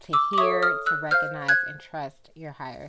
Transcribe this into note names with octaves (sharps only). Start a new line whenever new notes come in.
D6 E6
D6
A4 C#5 E5 C#6 D#6
D#6 F6
E6 F#6
C5 F5 F6 G6
F#6 G#6